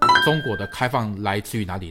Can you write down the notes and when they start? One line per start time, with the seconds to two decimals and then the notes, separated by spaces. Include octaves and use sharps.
0.02 E6
0.09 B5
0.15 G6